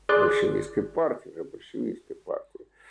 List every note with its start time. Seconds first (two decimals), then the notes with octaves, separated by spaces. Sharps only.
0.09 G#4 D5 C6 D6 F#6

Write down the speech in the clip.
большевистской партии, уже большевистской партии,